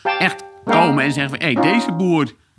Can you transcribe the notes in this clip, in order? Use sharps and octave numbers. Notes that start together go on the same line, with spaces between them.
G4 F5 G5 A5
G#3 A#3 D4 A#4 F5 G5
C#4 D#4 F4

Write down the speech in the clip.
echt komen en zeggen van... hé, hey, deze boer,